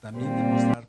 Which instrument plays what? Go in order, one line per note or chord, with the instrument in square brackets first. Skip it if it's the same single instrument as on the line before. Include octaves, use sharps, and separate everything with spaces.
[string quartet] A#2 G3 C4